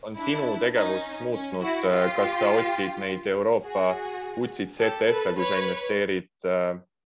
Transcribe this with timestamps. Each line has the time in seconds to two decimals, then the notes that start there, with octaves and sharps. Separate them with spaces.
0.17 D4 E4
0.74 C#4 D#4
1.32 C#4
1.61 E4 F#4
1.90 F4 G4
3.63 F#4 G#4
4.79 G4 A4
5.08 A4 B4
5.37 B4 C#5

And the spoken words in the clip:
on sinu tegevust muutnud, kas sa otsid neid Euroopa UCIT CTF-e, kui sa investeerid